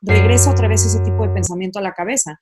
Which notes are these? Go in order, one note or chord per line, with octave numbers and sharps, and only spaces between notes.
F#2 C7